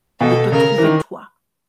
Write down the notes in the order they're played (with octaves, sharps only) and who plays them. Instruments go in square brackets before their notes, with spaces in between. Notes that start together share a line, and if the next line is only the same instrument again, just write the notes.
[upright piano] B2 [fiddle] A4
[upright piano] C#3 [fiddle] A#4
[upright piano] E3
D#3